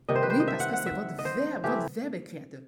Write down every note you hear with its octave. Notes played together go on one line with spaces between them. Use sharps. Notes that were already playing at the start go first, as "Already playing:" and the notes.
C3 D#3 G3 D#5
C5
B4
C5
D#5
E5
F#5
F#5
E5
D#5
C5
E3 A3 C4 E4 G4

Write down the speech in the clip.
Oui, parce que c'est votre verbe, votre verbe est créateur.